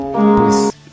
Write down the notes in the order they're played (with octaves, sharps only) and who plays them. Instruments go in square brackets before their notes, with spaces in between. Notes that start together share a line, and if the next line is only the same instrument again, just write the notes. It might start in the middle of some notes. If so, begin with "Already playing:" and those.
Already playing: [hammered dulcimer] C#3
[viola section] G#3 [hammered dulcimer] A#3
[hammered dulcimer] F#3